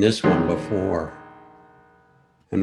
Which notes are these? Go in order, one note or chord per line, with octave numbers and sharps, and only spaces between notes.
A#1 D#2 D3 D#3 F#3 G#3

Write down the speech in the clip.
this one before. And